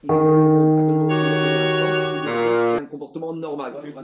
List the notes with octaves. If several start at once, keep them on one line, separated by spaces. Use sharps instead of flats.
D#3
F#4 G4 C#5
A#2